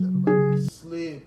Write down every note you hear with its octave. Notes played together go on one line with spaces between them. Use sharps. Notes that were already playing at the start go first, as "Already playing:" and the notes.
Already playing: F#3
C#3
G#4
C#3